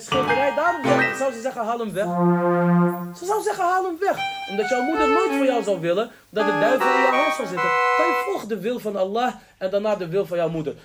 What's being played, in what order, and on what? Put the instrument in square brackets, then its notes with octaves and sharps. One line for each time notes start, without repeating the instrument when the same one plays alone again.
[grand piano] G#1 D2 A3 D6 F7 F#7
G#5 A#5 G6 C7
A#5 A#6
C3 A3 F4 G4 B4 D5
D#6 G6 A#6 B6 E7
[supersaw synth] F3
[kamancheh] G5
F#5
A4
C#4
[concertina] D4 G#4 G#5
F#4 G4 B4 A#5 B5 E6
D#5 G5 C#6
C#4
B4 F#5 C6 E6